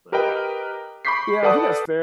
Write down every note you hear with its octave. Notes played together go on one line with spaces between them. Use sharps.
G4 A#4 B4 D#5 G5
B5 C#6 D6 G6 B6 C7
A4 B4 D5 F#5 A5 D#6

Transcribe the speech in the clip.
But yeah. Yeah, I think that's fair.